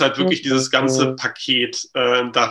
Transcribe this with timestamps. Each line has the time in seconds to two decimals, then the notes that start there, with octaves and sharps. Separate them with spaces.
0.20 F#3
0.51 C3
0.82 C3